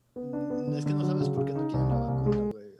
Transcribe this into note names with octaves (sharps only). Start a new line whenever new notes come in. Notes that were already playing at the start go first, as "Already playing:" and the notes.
B3
D4
B3
D3
D3
F#3
C#3
C#3
D#4
C2
A#3
C2
G#3